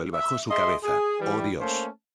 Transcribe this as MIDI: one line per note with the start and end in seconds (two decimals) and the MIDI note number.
0.14 0.37 76
0.51 0.74 68
0.51 0.74 75
0.51 0.74 76
0.51 0.74 84
0.84 1.19 68
1.21 1.47 52
1.21 1.47 55
1.60 1.89 57
1.60 1.89 58
1.60 1.89 61
1.60 1.89 72
1.60 1.89 81